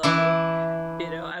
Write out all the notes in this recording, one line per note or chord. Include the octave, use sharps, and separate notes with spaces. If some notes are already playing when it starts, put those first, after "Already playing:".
E3 D4 E4